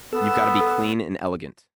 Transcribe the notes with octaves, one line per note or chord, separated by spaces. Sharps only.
B3 A4 E6